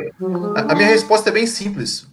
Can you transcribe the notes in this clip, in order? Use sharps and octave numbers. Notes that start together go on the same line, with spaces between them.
F#3
F3
G#3
A3
D4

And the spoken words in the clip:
a minha resposta é bem simples.